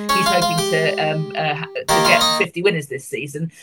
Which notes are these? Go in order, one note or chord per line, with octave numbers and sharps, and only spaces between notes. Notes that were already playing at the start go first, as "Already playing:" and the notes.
Already playing: G#3
C#4 C#5
F4 F5
F4 F5
G4 G5
D#3 A#3 G4 G5
F4 F5
D#4 D#5